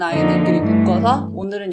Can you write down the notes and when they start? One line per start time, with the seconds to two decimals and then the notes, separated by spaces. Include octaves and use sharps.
0.12 F2 D3 F3 A#3 D#4
0.60 G2 E3 A3